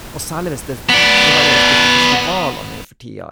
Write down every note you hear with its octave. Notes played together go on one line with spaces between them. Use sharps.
B3 D5